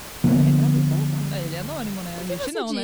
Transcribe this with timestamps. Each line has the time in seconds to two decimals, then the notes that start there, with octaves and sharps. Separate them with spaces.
0.24 D3 F3 A#3 B3